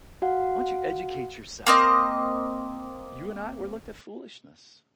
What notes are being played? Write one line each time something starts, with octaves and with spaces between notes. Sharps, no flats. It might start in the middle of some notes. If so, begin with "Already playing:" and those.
F#4 F5 F#5
A#3 C4 D#5